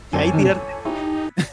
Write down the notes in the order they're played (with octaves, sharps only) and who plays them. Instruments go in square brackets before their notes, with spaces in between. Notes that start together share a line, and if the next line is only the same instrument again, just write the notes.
[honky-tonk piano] G1 A4 G#5 [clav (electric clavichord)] F#2 C4 [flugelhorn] C#5
[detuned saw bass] D#4 [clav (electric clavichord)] E4 C#5 [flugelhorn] G4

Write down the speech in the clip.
Y ahí Mm. tirarte tú.